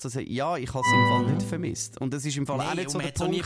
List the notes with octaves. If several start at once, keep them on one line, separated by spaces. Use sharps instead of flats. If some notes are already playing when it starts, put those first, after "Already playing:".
A2 G3 B3 B5